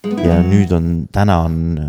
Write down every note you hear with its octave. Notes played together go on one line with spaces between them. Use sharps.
G#3
B3
E4
B3
F#3